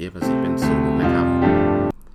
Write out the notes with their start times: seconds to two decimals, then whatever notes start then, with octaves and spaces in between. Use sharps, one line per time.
0.21 C3 A3 C4
0.62 D2 C3 A3
1.02 F2 C3 G3 F4
1.42 G2 F3 A3 D4 G4